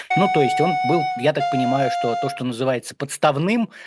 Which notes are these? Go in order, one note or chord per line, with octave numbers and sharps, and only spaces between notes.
F#5
F5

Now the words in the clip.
Ну, то есть он был, я так понимаю, что то, что называется подставным,